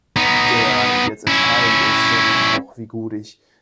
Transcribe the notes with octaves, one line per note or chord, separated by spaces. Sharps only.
B3 D#4
C#4 E4